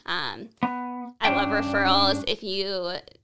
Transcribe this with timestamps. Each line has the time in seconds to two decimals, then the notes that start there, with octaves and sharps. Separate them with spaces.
0.63 B3
1.25 G2 C#4 D4 G5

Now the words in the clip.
Um, I love referrals. If you